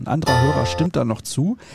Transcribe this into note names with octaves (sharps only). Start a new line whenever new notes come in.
F2 F4 A4 A#5 B5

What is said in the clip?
Ein anderer Hörer stimmt da noch zu.